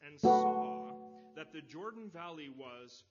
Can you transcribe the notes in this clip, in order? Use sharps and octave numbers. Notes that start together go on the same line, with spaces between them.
A3 F#4 B4